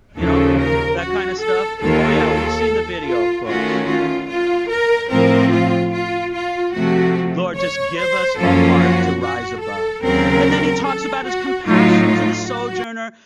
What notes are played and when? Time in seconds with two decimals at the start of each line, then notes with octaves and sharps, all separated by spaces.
0.17 D#2 C#3 F3 A4
0.59 A#4
0.99 F#4
1.40 A4
1.82 D#2 D#3 A#3 F4 A4
3.04 F4
3.46 D#3 A3 C#4 F4 F#4
3.87 F4
4.29 F4
4.69 A#4
5.10 A2 F3 C4 A#4
5.51 F4
5.92 F4
6.34 F4
6.74 C3 F3 A3 F#4
7.56 C#5
7.97 C5
8.38 F#2 F3 A#3 C#4 F4 A4
8.79 F#4
9.21 F#4
9.61 A4
10.03 D#2 C#3 F#3 C4 A#4
10.85 A4
11.25 F#4
11.66 A2 F#3 A3 D#4 F4
12.08 F4
12.49 F#4